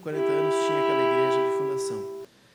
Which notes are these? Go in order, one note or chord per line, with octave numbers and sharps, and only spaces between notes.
E4 G4